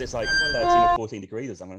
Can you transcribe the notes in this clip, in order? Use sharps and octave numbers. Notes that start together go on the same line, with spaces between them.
G6
F4